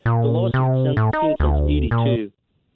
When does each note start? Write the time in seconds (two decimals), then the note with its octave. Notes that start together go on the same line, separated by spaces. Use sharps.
0.06 A#2
0.54 C3
0.97 A2
1.13 D#4
1.40 D2
1.91 A#2